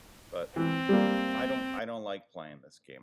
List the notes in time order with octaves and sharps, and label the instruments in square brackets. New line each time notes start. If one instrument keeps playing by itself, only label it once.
[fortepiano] E3 [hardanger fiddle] C4
[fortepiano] G3 A#3